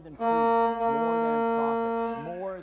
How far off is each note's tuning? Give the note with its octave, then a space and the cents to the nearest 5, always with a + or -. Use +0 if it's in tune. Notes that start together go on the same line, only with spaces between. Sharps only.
A#3 -20
A#3 -25